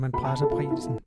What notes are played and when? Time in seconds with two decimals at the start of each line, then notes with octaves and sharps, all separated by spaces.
0.13 B2 B5
0.23 A5
0.42 A4
0.51 F4
0.71 E4